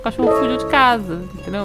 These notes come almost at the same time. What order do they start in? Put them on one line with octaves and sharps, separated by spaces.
E4 A4 D#5 C#5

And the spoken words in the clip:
cachorro fugiu de casa, entendeu?